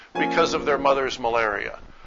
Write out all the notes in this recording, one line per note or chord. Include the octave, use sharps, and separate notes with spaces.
F3 A#3 C#4 G#5